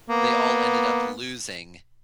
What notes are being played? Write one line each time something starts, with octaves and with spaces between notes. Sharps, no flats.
A#3 B3